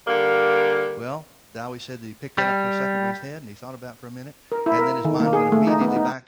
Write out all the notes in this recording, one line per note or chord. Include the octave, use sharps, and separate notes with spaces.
D3 G3 A#3
G3
A#4
E4
A#4
D#3
A#3
G#4
A3
D#4
B3
D#4